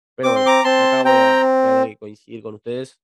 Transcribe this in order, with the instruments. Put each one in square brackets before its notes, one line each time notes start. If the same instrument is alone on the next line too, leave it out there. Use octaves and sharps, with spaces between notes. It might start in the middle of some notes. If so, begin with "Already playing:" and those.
[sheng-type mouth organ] C4 D6
C6
A#5 D6
C4 A5 C6
C4 G5 A#5